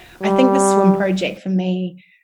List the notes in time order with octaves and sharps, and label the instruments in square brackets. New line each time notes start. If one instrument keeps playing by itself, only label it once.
[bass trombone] G3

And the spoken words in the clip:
I think the swim project for me,